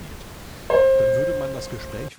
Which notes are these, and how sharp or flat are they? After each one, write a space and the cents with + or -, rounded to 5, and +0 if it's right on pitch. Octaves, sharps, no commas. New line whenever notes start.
C5 +25